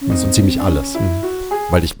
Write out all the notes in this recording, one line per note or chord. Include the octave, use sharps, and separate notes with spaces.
C#4
C4 D#4
D4
C#4
E4
F#4
G#4